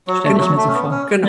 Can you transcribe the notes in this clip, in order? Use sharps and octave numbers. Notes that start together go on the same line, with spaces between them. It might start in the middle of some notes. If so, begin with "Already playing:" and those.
F#3
A3
F#3
A3
C#4
B3
C#4